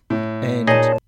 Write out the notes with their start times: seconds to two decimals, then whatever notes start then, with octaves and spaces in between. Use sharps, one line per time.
0.10 A2
0.67 A#2 D#4 G#4 C#5 D#5 A5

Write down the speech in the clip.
and